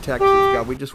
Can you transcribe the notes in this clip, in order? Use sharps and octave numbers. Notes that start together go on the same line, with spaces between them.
G4